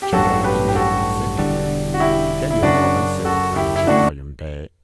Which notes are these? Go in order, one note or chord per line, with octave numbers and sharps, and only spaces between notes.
G4
A1 G2 F#3 F#4 A4
G4 B4
G4
F#4 A4
E1 E2 D3 G3
F#4
E4 G4
E4
F#1 F#2 C#3 F#3 D4 F#4
F#4 A4
E4 G4
E4
D3 A3 D4 F#4